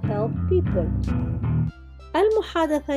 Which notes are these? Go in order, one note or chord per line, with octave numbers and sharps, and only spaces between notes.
G#2 C#3 F#3
F2
C2 G2 B2
B1 E2 A2 B3
D#1 D#2 A#2 G3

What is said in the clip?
help people. المحادثة